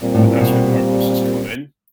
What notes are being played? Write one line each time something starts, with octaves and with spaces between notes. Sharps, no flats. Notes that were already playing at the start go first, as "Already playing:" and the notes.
Already playing: A#2 G3 C4
A2
B2